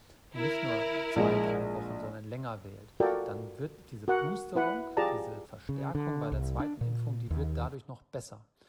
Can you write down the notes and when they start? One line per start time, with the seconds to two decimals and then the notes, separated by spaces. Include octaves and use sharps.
0.34 E4 A#4
1.16 A#1 G#3
3.00 F4 F#4 A4 A#4 D5 G5
4.08 F#4 A#4 F#5
4.55 E4 B4 F#5 B5
4.97 F4 G4 G#4 D5 A5 A#5
5.69 C#3
5.95 D3
6.32 C2
6.60 D4
6.81 A#2
7.31 D#2